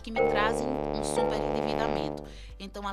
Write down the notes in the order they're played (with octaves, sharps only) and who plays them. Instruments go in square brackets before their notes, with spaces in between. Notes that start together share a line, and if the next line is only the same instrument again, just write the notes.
[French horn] D2 [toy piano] A#4 C5 G5
[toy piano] E4 B4 G#5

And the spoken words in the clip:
que me trazem um superendividamento. Então a